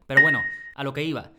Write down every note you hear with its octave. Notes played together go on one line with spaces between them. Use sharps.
A#6